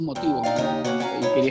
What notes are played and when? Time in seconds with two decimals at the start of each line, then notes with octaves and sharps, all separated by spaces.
0.15 E2 G5
0.43 D3 D#4 D5 F5
0.56 D#2 C#3 D#4 G4 D#5
0.84 A#3 B3 C#4 F#4
1.00 C#4 F5 F#5 G#5 A#5
1.22 D#4 E4 C#5